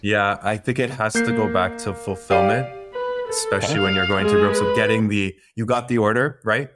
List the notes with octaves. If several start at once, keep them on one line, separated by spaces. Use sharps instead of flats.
A#3 G6 C7
G4 D5 F5 C7 D#7
B4
A4
F5
G#3 G#4
B4